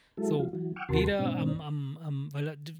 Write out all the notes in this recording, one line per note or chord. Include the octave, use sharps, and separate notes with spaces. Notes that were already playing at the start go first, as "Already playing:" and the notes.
F#3 G#3 E4 A4
F3 F#3 F4
E3 F#3
F#5 G5 C#6 D6 E6 F6
D#2 C3 F#4 A#4 A5 C6
G#2 B2 C4 D4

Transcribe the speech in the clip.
so, weder am, am, am, weil äh,